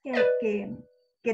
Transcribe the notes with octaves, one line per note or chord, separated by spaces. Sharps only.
B4 D5 D#5